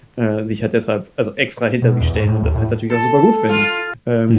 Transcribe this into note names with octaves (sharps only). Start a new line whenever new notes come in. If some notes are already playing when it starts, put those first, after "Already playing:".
B2
E2
G#2
A2
D#2
A2
A4
F4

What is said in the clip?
äh, sich halt deshalb, also extra hinter sie stellen und das halt natürlich auch super gut finden. Ähm, Mhm.